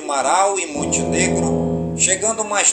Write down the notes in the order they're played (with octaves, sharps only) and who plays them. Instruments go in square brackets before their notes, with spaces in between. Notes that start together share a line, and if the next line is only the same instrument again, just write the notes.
[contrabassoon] A#1 [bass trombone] E2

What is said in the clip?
Marau e Montenegro, chegando mais